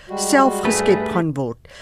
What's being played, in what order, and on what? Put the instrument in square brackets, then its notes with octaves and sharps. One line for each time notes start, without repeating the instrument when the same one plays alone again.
[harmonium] G3 G#3 F#4
[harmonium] G2 G#4 [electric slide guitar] A3 B4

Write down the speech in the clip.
self geskep gaan word.